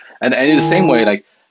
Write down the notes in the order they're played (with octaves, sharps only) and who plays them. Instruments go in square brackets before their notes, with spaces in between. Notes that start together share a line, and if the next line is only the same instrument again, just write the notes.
[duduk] D#3 [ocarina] E4 [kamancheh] G#5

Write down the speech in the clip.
And, and in the same way, like